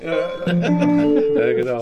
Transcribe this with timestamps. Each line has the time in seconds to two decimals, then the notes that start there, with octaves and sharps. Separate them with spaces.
0.12 C5
0.47 F3
0.68 D4
0.81 D4
1.04 A4